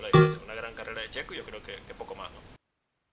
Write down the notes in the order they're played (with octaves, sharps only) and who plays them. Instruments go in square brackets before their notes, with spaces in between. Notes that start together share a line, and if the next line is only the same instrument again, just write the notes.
[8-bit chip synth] D#3 F#4 D6